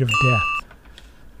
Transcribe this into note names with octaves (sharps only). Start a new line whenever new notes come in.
D6 E7 F7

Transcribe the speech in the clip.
of death?